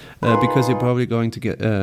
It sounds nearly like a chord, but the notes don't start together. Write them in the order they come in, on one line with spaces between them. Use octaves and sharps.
B4 F4 G#4 D#4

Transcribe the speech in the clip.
uh, because you're probably going to get,